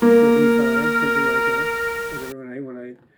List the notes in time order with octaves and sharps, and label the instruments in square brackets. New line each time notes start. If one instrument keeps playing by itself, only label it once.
[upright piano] A#3 [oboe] A#4